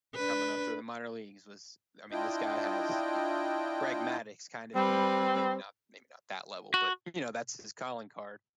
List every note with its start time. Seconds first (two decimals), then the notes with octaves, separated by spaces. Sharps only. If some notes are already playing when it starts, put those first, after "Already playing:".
0.15 D4 B4
2.12 D4 E4 F4 D#5 G5
4.75 G3 C4 B4
6.74 F#4